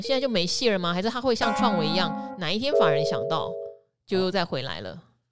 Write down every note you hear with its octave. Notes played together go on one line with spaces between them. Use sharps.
A#4
C4 C#4 F5 B5 C#6 F#6
G#3
G#4 A#4 C#5 E5